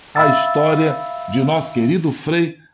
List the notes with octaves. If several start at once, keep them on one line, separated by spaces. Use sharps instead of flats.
E5 F5 B5 E6 A6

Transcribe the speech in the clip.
a história de nosso querido Frei